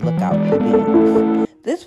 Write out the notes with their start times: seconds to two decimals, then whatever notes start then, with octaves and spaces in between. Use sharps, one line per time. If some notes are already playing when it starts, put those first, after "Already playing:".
0.03 E3
0.17 F#3
0.31 E3 G#3 D5
0.52 C#4 A4
0.60 G#3 B3
0.73 A4
0.87 A3 C#4
0.94 E4
1.15 A4